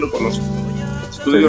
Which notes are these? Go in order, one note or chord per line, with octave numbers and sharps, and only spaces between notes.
C#2 A2 G3